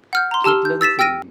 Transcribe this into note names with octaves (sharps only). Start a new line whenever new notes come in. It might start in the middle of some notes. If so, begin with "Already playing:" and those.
F#5 F6 G6
A#5 C6
G4 A5 E6 F6 G7
G6
E6 A6 B6 E7
G5 E6 F6 A#6 D7 D#7